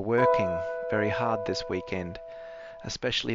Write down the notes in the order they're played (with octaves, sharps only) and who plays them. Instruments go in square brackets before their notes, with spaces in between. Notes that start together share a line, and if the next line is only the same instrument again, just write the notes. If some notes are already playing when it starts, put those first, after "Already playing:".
[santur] B4 E5